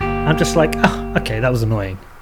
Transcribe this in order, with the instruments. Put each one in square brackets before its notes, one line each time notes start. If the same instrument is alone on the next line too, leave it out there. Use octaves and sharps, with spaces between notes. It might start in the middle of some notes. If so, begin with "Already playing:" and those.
[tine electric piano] G1 [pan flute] A#3 [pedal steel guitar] G4